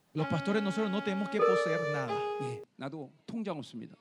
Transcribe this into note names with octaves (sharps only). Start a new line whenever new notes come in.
C#4
A4 A#4 D5
G#4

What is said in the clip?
Los pastores nosotros no tenemos que poseer nada. 예, 나도 통장 없습니다.